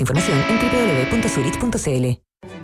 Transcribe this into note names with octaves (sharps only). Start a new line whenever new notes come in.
C#4 E4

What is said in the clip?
información en www.zurich.cl.